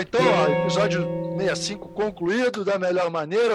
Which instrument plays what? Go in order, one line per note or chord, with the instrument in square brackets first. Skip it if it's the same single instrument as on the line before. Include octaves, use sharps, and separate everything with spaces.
[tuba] E3 [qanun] F#3 C#5 [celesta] C5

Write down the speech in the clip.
Então, ó, episódio 65 concluído da melhor maneira.